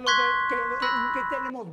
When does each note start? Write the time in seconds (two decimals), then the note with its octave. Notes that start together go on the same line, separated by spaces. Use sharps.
0.07 C6 C#6 F#6 G#6 B6
0.82 B5 E6 F#6 A#6